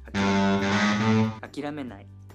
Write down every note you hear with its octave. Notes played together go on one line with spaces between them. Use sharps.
G2
G2
G#2
A2